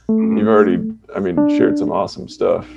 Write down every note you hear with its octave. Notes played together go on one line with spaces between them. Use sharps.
A3
D4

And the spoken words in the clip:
Mm-hmm. You've already I mean, shared some awesome stuff.